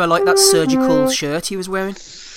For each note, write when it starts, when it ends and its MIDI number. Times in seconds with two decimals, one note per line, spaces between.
0.18 0.56 67
0.66 1.07 60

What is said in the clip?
I like that surgical shirt he was wearing.